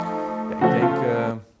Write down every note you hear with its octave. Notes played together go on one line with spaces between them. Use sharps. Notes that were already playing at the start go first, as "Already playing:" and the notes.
Already playing: F3 A3 D#4
C#3 F3 A3 C#4 F#4
F4